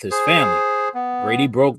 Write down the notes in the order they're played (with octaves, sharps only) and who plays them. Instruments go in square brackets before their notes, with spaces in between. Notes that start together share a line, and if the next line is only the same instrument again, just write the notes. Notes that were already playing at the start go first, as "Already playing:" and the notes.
[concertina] G#4 C5
B3